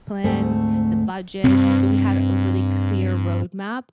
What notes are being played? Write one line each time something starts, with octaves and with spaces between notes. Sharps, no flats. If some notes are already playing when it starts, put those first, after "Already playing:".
D2 G#2 A3 C4
B1 G2 C4